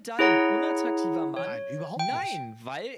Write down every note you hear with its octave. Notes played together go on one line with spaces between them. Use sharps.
E4 G#4 C#5 F#5 A#5
C#5
G5